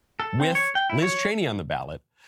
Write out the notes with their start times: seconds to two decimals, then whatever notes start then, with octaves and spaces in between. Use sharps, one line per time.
0.20 A4
0.40 C4
0.55 C#5
0.75 G5
0.90 E4
1.02 C#5